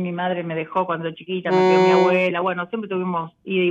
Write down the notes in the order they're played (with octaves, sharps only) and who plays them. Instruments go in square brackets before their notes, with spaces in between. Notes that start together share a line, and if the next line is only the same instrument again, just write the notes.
[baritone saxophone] F#3